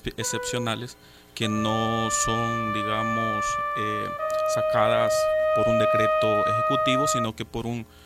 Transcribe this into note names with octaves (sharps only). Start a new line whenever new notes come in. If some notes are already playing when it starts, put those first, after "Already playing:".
B4
D5
D#5